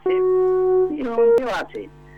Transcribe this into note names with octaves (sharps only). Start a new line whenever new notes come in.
F#4
A#4